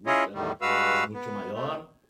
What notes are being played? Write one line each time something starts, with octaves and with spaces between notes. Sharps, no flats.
C#4 E4 F4 G#4 C#5 D#5
E2 A2 D#3 G3
G2 G#3 F#4 B4 F5 E6
B3
B2 A3